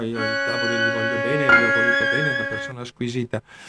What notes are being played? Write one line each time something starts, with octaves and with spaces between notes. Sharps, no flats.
C#4 F#6
F6 G#6 C7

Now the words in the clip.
Io Zavoli gli voglio bene, gli ho voluto bene, è una persona squisita.